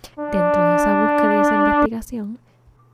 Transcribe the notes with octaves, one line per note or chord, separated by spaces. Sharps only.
D4